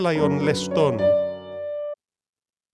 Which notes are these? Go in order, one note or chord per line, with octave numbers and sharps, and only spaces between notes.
F#2 D3 F#3 A#4
B4
C#5
D5